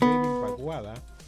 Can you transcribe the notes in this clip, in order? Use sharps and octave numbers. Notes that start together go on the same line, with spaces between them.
B3